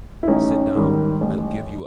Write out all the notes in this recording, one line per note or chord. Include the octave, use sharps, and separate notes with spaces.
E4
A1 C#4 D#4
G#2 D#3 G3
A1